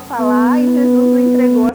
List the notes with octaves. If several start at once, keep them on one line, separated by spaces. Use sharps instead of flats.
B3